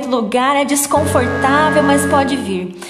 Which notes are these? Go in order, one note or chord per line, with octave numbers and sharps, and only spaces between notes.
F#2 C#3 A3 G#6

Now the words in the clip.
do lugar, é desconfortável, mas pode vir.